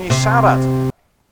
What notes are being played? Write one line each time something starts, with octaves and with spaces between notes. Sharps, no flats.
C3